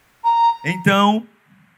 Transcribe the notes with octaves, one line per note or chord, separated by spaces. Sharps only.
A#5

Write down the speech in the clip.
Então,